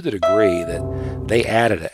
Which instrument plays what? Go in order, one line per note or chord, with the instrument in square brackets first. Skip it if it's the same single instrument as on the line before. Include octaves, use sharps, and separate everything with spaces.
[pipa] E5
[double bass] F#1 C2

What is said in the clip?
the degree that they added